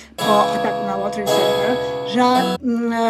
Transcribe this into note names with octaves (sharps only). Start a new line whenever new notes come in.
E2 C#3 G#3 E4 C#5
C#2 B2 G#3 C#4 E4 G#4
F#3 B3 E4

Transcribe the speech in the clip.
po ataku na Trade Center, że mm,